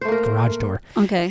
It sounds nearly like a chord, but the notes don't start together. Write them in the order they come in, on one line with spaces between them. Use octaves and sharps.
C5 A3 A#3 A#4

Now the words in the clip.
garage door Okay.